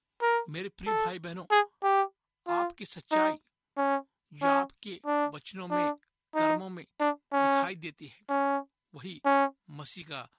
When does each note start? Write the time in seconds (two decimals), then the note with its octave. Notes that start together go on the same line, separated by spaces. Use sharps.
0.22 A#4
0.87 A4
1.51 G#4
1.83 G4
2.47 F4
3.12 D#4
3.77 C#4
4.42 C#4
5.06 D4
5.71 D4
6.35 D#4
7.00 D4
7.32 C#4
8.29 C#4
9.26 C#4